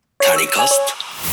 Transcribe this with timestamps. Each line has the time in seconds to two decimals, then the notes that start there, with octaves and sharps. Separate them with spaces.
0.20 C#5
0.36 E6
0.59 G#5
0.71 C#5